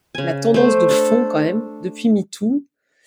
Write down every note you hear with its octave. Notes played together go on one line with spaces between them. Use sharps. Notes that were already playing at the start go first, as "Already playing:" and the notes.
C#3 G#5
A3 C5
D4 A4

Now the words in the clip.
la tendance de fond, quand même, depuis MeToo,